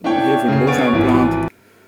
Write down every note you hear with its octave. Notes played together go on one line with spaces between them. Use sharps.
D4 E4 C#5 G5
C#3 C7
B3 C#5 A6 D7
G#1 E3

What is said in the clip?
heel veel bos aanplant.